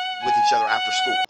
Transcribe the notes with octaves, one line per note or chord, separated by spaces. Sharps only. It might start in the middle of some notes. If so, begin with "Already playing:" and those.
Already playing: F#5
G#5
F#5